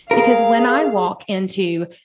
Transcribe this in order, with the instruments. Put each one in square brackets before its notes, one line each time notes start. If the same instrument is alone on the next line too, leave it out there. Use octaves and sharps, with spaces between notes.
[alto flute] G#4 [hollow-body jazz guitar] A#4 [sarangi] F5